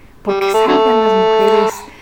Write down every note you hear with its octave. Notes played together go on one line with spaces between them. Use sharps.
G3
G3
A3
D3 F#3 A3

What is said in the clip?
porque salgan las mujeres